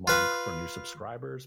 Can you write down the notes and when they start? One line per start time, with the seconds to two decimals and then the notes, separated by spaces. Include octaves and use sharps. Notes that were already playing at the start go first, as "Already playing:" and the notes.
0.07 F4 B4